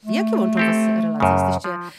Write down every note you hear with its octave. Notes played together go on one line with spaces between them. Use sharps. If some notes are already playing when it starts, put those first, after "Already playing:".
A3
C4 G4 A4
F#2 C#3
F3